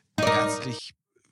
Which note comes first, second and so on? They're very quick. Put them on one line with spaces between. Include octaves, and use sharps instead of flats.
D#4 D5 A#4